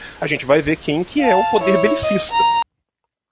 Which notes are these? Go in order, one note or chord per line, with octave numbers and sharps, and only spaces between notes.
F5 A5
E4 C#5
D#5
A#5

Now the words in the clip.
a gente vai ver quem que é o poder belicista.